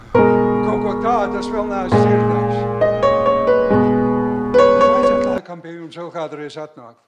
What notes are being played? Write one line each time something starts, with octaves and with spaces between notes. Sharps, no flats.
B2 G#3 A#4
A#2 G#3
D#5
C#5
C#5
B4
B2 G#3
B4
C#5
C#5
C#5